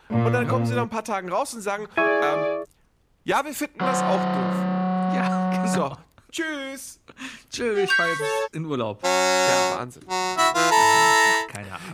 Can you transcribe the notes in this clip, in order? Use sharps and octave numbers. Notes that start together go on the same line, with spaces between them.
A#2
A#2
E4 G#4 D5 E5 G#5 C#6
F#3 C5
G4 F#5
C#6 G6 B6 F7
A4 C#5 A5
F#3 C#4
F#3
E4 F#4 E5
E3 F4
E4 A4 A#5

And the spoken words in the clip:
und dann kommen sie nach ein paar Tagen raus und sagen, ähm, ja, wir finden das auch doof. Ja, genau. So, tschüss. Tschüss, ich fahre jetzt in Urlaub. Ja, Wahnsinn, Wahnsinn. Aha, ach, keine Ahnung.